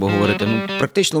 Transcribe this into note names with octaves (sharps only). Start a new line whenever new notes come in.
F3
F#3
G#3
G3
G3